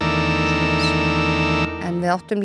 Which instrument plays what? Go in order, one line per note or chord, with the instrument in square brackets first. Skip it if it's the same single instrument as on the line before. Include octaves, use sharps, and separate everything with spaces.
[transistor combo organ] E2 D#3 A3 D4 A#4 E6